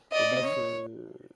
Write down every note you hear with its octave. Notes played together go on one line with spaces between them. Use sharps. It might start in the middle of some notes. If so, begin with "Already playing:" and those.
D5 D#5
C#5